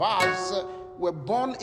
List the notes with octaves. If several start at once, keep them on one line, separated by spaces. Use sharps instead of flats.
F#4 C#5